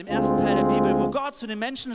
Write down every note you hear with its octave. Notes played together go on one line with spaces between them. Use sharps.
D2 G#3 C4 F4